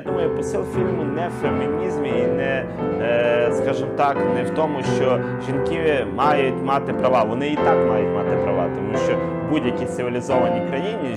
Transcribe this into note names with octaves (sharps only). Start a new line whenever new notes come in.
E1 D2 C3 A4
C2 B2 A3
G1 F2 D3 A3 A4
B1 A2 F3 B3 B4
G2 D3 F3 B3 A4
B4
A4
A1 A2 G3 C4
G2 F3 C4 B4
C2 B2 G3 B3
E2 C3 G3 B4
E1 D2 C3 F3 A4 C5
G2 F3 A3 C4
F2 C3 F3 C4 A4 C5
D2 C3 G3 C4
F2 E3 B3 C5 E5
G2 F3 B3
A1 G2 F3 C4 F5 A5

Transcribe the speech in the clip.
думаю, посил фільму не в фемінізмі і не, е, скажімо так, не в тому, що жінки мають мати права. Вони і так мають мати права, тому що в будь-якій цивілізованій країні